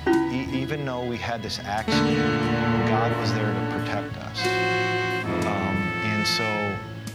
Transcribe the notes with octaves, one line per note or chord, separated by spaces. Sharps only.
C#4 E4 F4 B5
A#2 D3 A3
F3 F#4 C5
F2 G#2 E3 A4
F3